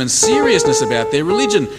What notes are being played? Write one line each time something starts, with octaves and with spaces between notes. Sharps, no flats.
A4
G#4
A#4
A#4
A4
G#4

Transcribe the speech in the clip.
and seriousness about their religion.